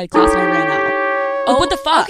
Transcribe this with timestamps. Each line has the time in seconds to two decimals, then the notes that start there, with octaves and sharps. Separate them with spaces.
0.14 D#4 E4 G4 A4 C#5